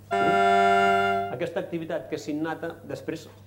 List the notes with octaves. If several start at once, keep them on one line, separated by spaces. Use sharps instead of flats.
G3 F5